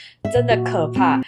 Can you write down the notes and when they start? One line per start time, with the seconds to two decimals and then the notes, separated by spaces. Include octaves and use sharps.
0.25 E5
0.36 A#2
0.51 F#4
0.96 C4